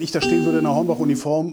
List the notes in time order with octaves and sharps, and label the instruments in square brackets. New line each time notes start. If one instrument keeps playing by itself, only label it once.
[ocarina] B3 [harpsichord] G4
[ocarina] B3
A#3
A#3
B3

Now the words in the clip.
ich da stehen würde in einer Hornbach-Uniform